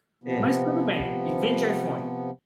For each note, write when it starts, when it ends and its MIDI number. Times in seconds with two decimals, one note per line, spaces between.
0.24 2.31 48
0.24 2.31 53
0.24 2.31 59